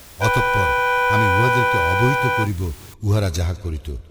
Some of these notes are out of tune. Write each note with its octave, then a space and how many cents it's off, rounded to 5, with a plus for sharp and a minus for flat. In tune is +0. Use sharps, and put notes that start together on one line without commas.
B4 +0 G5 +0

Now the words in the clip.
অতঃপর আমি উহাদেরকে অবহিত করিব উহারা যাহা করিত